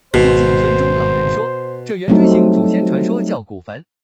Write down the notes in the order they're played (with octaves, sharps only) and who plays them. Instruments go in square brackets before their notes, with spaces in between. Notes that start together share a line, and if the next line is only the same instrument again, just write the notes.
[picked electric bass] G#1 [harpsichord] B2 [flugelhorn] C5
[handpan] F#3 G3 A3 C4 D#4 A4